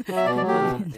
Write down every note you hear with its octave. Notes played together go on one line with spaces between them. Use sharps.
F#3
E5
B2 D5
D5
F#3
G4
B2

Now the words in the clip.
금요일 아,